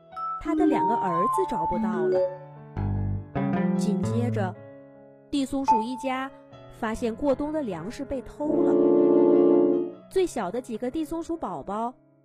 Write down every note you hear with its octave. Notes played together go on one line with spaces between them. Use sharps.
E6
D#4
G4
A#5
C6
A5
A3
F#4
C#5
G1
C#3 G3
F3 G3
A2
A5
D#3 A3 A#3 C#4 D4 F4